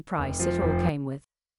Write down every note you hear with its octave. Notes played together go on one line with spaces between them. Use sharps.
F1
F3
F1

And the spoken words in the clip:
price it all came with.